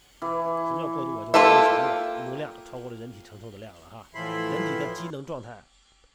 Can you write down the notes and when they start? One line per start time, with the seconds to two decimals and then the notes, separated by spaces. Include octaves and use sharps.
0.22 E3
1.34 A#3 F4 G4 A4 E5
4.15 A2 E3 F3 E4 B5 C6